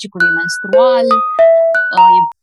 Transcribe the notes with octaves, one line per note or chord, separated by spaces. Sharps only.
F#6
C5
D#6
E5
F#6
A#5